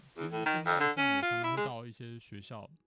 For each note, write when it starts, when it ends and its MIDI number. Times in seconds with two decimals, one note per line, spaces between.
0.17 0.26 40
0.31 0.42 45
0.46 0.58 51
0.66 0.77 41
0.80 0.91 50
0.97 1.22 61
1.22 1.42 65
1.44 1.53 64
1.57 1.65 56